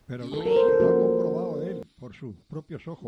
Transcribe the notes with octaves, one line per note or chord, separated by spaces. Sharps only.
A4
A#4
C5
A4
F3 A#3 C#4 F#4